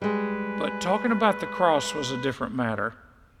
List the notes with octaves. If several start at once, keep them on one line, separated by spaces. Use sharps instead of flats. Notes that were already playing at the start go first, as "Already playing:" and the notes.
G3 G#3 B4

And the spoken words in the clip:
but talking about the cross was a different matter.